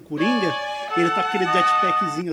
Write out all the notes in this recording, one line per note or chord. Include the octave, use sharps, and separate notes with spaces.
C#5 D5 G#5
A4 F#5 A5
D#5